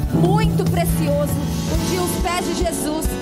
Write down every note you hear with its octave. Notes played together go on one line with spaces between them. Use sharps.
D#2 E3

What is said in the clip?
muito precioso, ungiu os pés de Jesus